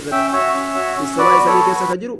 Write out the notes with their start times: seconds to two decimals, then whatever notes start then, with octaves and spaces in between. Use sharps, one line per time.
0.11 C#4 E5 G5
0.33 F#4 C#5 E5
0.54 C#4
0.75 F#4
0.96 C#4
1.18 F#4 B4 D5
1.40 B3
1.46 A4 C#5
1.60 F#4
1.76 B4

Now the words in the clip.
الرت. في السماء سمي كيس كجرو